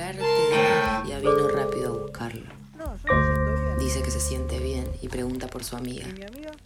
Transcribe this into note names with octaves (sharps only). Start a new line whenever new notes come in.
A#4 A5 C6
A2 C5 G5
G#4 A4 C5 D5 D6
D2 C5 D6 A#6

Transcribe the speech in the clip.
arte de magia vino rápido a buscarlo. No, yo me siento bien. Dice que se siente bien y pregunta por su amiga, ¿Y mi amiga?